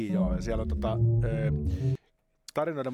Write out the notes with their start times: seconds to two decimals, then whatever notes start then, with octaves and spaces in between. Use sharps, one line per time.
0.09 F#3
0.23 A1
0.36 D#1
0.54 D2
0.70 C#2
0.88 A#2
1.01 A#2
1.16 F#1
1.31 D3
1.48 D2
1.65 F#2
1.80 C3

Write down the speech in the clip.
joo, ja siellä on tota, tarinoiden